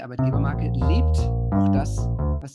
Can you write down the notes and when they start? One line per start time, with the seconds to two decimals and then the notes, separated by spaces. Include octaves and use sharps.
0.19 C3
0.33 A1
0.52 A#1
0.81 D#2
1.18 A#1
1.52 G2
1.76 G#1
1.98 A#1
2.19 D2